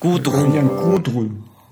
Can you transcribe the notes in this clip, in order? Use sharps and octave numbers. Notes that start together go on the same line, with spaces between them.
G2 G3 D4 C5
G2 G3 D4 C5